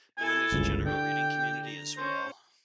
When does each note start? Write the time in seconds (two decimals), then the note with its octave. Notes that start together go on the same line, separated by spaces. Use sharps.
0.17 E4 A4 G#5
0.52 G1 C#2
0.86 D3 G4 G5
1.64 A#5
1.97 C#4 C5